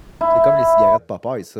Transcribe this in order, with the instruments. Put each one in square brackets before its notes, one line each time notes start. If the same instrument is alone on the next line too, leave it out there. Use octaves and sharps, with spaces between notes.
[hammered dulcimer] E4